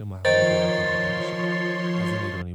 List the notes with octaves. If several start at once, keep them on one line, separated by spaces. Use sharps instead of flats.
D#3 F3 C5 C#5 C6 A6